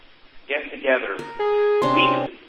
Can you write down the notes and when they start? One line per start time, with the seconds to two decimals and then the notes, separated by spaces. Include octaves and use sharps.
1.19 A#4
1.39 G#4
1.82 C3 C#4 D4 C6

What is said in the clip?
get together weekly